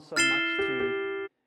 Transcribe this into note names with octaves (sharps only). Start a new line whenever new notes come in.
E4 F6 A6 C7 E7 G7
G4
G4